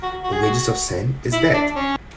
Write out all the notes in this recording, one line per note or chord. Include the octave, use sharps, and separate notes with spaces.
F#4
F#4
G#4
F#4
E4
D4
C#4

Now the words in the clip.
The wages of sin is death.